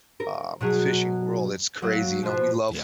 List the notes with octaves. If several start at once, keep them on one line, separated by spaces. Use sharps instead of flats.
A#4
B2 F#3 G#4
F#3 A#3
B2 F3